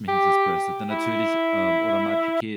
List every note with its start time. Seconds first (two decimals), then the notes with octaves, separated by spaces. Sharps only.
0.09 G4
0.91 E4